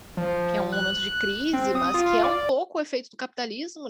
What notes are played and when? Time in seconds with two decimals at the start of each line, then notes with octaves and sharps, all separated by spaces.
0.17 F3
0.72 F#6
1.53 C4
1.75 D#6
1.94 F4
2.24 D5